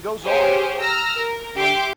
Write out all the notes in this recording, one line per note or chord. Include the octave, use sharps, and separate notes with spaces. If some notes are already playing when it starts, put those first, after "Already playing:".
G4 G#4 C5 C#5 F5
A#5 E6 F6 A#6
A#4
G4 E5 G5 C6 D6